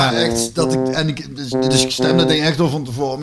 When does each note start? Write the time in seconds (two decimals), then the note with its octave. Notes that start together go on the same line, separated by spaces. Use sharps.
0.11 A#2
0.58 C3
1.52 C3
1.99 C3